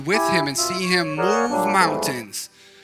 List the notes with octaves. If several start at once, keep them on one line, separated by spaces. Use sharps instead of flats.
E4 G4 G#5
B2 F4 E5
C#5
G#4 A#4 C#5 D5 F#5 A#5
A#2 F#3 G3 A#3 D4
E2 G#2 E3 F3 G3 A3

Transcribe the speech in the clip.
with Him and see Him move mountains